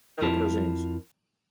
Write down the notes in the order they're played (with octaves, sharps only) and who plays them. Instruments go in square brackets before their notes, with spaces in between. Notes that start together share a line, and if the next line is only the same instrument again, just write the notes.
[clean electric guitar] F2 F3 E4 F4 A#4 A5